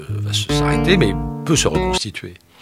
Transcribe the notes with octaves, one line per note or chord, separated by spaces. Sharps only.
G#2
A1 D3
A#3
G#1
A#1 F#3